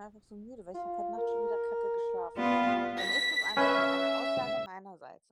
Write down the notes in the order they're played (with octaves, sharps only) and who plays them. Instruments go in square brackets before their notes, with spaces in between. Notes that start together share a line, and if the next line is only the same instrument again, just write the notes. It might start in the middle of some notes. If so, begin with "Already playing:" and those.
[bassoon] F4
A#4
[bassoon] G3 [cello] B3 F4
[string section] B6
[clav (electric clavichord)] C#4 B4 [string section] E5